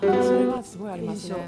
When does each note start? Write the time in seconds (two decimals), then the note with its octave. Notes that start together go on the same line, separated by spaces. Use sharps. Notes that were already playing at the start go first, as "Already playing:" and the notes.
0.02 G3
0.08 F#4
0.13 B3